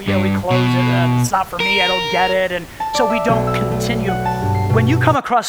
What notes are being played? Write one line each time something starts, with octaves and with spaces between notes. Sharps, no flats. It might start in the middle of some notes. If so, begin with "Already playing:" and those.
G2
B2
A#4
A5
D5
E5
B1
E6
A3
F#5
A5
G2
C7
B2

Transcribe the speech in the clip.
you know we close it. Uh, it's not for me. I don't get it, and so we don't continue. When you come across